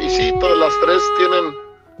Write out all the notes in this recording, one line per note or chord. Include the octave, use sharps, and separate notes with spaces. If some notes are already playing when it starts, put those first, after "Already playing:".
Already playing: F#4
G#4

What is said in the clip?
Y sí, todas las tres tienen,